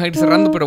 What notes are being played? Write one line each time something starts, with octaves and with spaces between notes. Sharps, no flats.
D#4